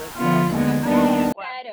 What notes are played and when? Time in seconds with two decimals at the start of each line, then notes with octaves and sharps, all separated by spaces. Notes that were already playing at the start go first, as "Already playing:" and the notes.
0.15 D3 F3 B3 F4
0.50 D#2 D3 G#3 B3
0.85 D#2 D#3 G3 B3 D4